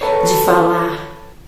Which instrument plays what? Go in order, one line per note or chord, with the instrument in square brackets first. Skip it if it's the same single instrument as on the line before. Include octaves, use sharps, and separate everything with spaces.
[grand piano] A4 B4 C#5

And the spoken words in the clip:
de falar,